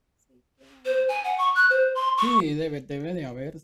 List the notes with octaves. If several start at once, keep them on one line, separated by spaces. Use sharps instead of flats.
C5
G#5
F#5
C#6
F#6
C5
C6
C#6